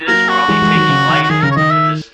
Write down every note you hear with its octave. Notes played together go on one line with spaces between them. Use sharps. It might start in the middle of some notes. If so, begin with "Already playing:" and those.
F#3 A#3 A#4
F#4
E3 G#3
E3 G#3
D#3 F#3
C#3
D#3
F#4
D#3 G#4
C#3 A#4
C#5
D#3 D#5
E5